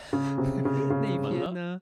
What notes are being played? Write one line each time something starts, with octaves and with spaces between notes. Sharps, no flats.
C#3
C3
C#3
C#3
F3